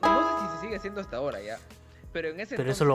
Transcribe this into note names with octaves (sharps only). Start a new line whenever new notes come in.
E4 G#4